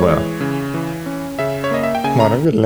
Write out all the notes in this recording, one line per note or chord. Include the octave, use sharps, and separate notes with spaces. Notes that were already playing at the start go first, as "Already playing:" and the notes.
Already playing: G#3 C#5
E3
C#3
E3
C#4
C#3 E5
C#5
A#3 D#5
E5
G5
C#3 G#5
A#5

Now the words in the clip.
vaja? ma arvan küll